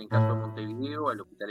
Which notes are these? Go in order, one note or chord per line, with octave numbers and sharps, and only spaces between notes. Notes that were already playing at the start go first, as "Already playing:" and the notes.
A2